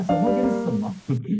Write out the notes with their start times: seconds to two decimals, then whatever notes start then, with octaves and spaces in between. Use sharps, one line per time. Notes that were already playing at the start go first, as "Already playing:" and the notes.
0.09 D4 F5
0.27 G3
0.43 A#3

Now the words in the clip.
什么跟什么？